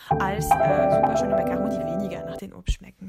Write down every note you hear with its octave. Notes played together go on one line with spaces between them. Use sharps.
D2 G5
D2
G5
E5
D3 D5
E5
D2 E5
G5
B3 E5
E5
B3